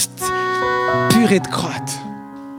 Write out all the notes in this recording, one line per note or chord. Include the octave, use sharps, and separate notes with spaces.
F#4